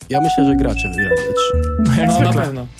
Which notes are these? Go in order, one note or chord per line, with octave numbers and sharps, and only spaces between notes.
F#5
C#4
A1
E7
A6
B4
E6
D#2
A3
F5
A#2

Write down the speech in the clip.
Że, ja myślę, że gracze wygrali E3. Jak No na zwykle. pewno.